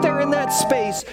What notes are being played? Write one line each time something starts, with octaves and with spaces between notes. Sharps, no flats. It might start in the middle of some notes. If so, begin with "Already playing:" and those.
Already playing: D#3 G3 C4 D#4 D6
D#6
D6
G5
A5
D#5
G5